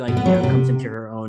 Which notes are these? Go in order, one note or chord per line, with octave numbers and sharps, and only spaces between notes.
B2
B3
F#3
B3
C3